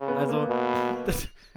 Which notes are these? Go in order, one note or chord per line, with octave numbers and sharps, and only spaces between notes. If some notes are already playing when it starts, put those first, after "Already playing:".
Already playing: C#3
B3
A#3
B2